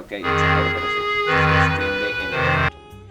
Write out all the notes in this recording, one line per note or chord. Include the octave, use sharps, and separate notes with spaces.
F2 D#3 G#4
G#4
F2 D#3 B4
B4
F2 C3 D#3 C5